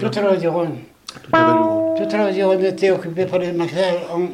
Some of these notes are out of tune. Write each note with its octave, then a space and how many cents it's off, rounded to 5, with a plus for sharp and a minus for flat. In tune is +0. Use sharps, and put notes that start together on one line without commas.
E4 -30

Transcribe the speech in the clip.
Toute hein. la vallée du Rhône. Toute la vallée du Rhône. Toute la vie, on était occupé par les maquisards